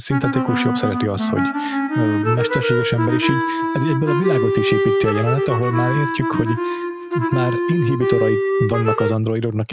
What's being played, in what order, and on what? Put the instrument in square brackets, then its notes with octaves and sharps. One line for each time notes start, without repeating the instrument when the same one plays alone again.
[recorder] C#4
C#4
C4
B3
B3
B3
A3
C#4
D4
C#4
D#4
A4
A#4
B4
A#4
E4
D#4
E4
F4
G4
A4
G#4
A4
G4
F#4
F#4
E4
E4
D#4
E4
F4
F4
E4
F4
G4
G#4
A4
A#4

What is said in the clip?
szintetikus, jobb szereti az, hogy mesterséges ember, és így ez egyből a világot is építi a jelenet, ahol már értjük, hogy már inhibitorai vannak az androidoknak,